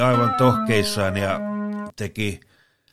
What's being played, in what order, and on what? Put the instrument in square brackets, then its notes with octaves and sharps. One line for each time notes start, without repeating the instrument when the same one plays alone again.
[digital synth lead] C4 [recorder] E6
[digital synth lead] C4
B3
A3
G#3